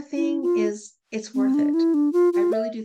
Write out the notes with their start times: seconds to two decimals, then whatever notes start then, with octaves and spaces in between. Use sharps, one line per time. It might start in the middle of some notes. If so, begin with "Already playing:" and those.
0.16 E4
0.42 F4
1.34 C4
1.54 D4
1.74 E4
1.94 D4
2.13 F4
2.33 F4
2.52 E5